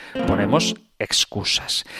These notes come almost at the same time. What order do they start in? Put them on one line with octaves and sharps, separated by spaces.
C4 A#3 F3 C#4 A3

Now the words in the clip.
ponemos excusas.